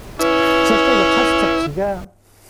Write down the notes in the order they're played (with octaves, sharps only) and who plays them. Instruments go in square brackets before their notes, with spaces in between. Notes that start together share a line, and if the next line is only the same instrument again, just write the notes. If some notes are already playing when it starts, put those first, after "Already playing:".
[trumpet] C#4 [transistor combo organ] E4 [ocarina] B4